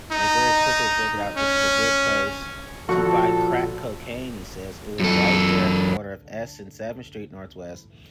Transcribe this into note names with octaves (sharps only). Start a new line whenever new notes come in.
D#4
C#4
A#1 F#4 A4
F#2 A4